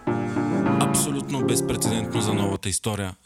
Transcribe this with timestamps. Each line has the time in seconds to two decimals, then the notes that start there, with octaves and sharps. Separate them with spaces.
0.07 G2 A#2 D3
0.36 A#2 D3
0.51 E3 G3 C#4
0.66 A2 C#3
0.95 C#2
1.39 C#3 F3 C#4 G4
1.84 F2 A#2
2.15 A#2
2.29 E3 G3 D4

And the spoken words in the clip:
абсолютно безпредседентно за новата история.